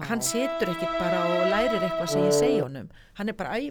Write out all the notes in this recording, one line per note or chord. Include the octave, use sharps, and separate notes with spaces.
E4 E5
D3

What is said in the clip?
hann situr ekkit bara og lærir eitthvað sem ég segi honum, hann er bara að